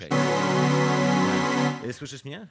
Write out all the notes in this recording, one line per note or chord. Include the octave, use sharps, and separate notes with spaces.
D3 F#3 B3 C#4 C6 B6